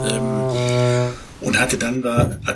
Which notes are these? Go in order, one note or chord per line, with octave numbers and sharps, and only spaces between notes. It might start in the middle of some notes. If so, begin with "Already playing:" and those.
Already playing: C3
B2